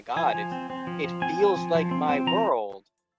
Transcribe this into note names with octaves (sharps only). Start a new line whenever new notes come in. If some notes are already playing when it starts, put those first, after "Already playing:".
F3 G#5
F3
C4
C4
F3
F3
C4 G#5
C4
F3
F3
C4
C4
F3 A#5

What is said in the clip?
god, it's it feels like my world,